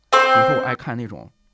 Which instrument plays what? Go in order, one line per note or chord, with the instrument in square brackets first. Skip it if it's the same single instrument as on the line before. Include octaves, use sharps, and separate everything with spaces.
[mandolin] C4 C5